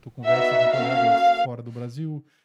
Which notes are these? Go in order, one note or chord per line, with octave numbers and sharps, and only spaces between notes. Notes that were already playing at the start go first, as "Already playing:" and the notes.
B3 D#4 F#4 E5
A#3 C#4 F#4 A4 F5